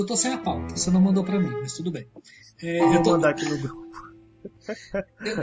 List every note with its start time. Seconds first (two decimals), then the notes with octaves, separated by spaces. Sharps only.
0.15 E4
0.47 E2
0.79 F3
1.27 G#4
2.80 E4 E5 F#5 G5 B5 D6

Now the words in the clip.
eu tô sem a pauta. Você não mandou pra mim, mas tudo bem. É, Eu eu, vou tô, mandar aqui no grupo. eu,